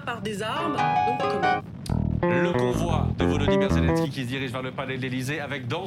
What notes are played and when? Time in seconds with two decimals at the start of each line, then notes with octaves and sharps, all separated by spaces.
0.56 G#2 D4
0.78 D#3 B3 G5 G#5
0.96 F#5
1.20 C4 G#4 C#5
1.43 G#2 D#5 F#5 G5
1.90 D#1
2.23 F3
2.54 B2
2.74 A1
2.89 E1
3.20 F2
3.35 G1
3.48 G3
3.70 E2
3.89 E3